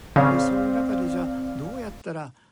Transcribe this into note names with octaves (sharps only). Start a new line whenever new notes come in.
C#3 C4 D5 F5